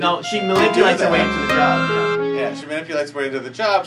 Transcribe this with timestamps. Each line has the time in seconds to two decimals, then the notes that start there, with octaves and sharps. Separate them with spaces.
0.23 F5
0.55 G#3 E4
1.11 C#2 F#3 C5 D6 E6
1.49 E3 C4 D#5 F6
1.89 G#4
2.18 C#4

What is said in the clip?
no, she manipulates do her way into the job. Yeah. Yeah, she manipulates her way into the job.